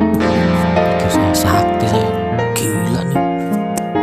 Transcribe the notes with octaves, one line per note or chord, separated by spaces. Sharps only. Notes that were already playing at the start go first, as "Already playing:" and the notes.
A#2 F3 G3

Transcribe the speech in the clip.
pikir saya sakti saya gila nih.